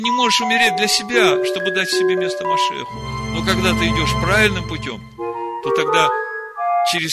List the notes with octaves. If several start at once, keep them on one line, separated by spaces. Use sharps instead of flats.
B5
F#5
G#4
F#4
D5
G#6
F#4
D5
B5
C2 A2 A3 C6 C7
F4 A#4 G#5 C6
A#5
G4 A#4 C#6
A4 B4 A5 D#6
G#6
F5 G#5 D6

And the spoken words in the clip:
не можешь умереть для себя, чтобы дать себе место Машеху. Но когда ты идешь правильным путем, то тогда через